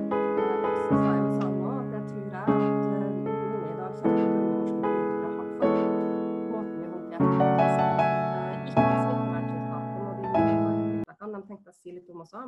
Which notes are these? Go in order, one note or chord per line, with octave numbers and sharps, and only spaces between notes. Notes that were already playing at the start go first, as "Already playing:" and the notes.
Already playing: E3 G#3 C#4
G#4 B4
A4
G#4 B4
C#3 G#3 C#4 G#4
C#3 G#3 C#4 G#4
A4
E3 G#3 B3 A4
G#4 B4
E3 G#3 B3 A4 C#5
C#3 F#3 A3 C#4
D5 F#5
E5 G#5
F#5 A5
F#5
E5 G#5
B2 A3 C#4 E5 G#5
A5
A2 E3 G#3 E5 G#5